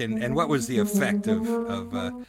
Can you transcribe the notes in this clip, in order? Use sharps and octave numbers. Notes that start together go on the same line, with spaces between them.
A3
A3
A#3
A#3
G#3
G3
G#3
A3
A#3
B3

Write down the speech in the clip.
and, and what was the effect of of uh,